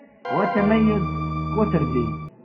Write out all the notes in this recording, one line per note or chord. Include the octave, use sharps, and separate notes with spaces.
B4 F5 G5 C6
D#2 D6